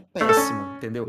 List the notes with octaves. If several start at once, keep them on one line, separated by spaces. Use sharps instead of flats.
A3
A4
C#4